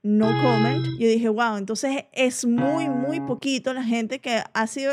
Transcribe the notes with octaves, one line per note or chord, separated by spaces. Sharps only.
C3 E4 G#4
C#3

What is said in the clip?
no comment, yo dije, wow, entonces es muy, muy poquito la gente que ha sido